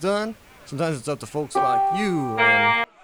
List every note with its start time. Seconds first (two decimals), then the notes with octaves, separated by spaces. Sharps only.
1.55 G4 G5 C#6
2.38 A#3